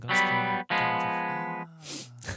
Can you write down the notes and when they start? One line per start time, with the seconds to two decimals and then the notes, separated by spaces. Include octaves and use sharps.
0.09 F#3 G3 B3
0.70 F3 G#3 B3